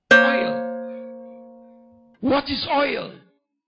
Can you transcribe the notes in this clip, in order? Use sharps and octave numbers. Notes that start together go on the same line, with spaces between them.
A#3 C5 C#5